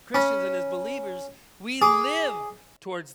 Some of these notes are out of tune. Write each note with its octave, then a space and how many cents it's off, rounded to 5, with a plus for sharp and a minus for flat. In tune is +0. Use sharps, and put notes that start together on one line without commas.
C#4 +0 B5 -25
G#4 +0 D6 -10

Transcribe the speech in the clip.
Christians and as believers, we live towards